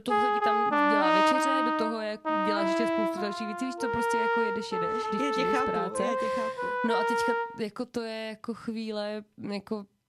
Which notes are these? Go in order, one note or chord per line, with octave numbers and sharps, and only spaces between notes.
G#4
G#4
D4
D#4
D#4
D#4
E4
F4
A#4
A4
A4
C5
B4
A#4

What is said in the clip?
toho se ti tam dělá večeře, do toho jak děláš ještě spoustu dalších věcí, víš, to prostě jako jedeš, jedeš, když Já tě chápu, práce. já tě chápu. No a teďka jako to je jako chvíle, jako